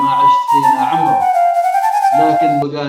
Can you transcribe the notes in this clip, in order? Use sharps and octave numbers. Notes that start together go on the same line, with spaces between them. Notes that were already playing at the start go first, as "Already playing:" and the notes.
Already playing: B5
A#5
A5
G#5
G5
G5
F#5
F5
F5
F#5
G5
A5
G#5
G5
F5